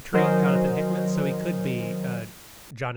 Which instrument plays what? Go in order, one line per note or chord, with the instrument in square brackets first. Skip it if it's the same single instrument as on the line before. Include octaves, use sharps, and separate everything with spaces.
[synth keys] D#3 F#3 A#4 C5 D#5 G#5